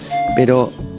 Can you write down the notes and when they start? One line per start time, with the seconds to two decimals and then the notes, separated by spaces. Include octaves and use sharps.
0.10 F5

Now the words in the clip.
Pero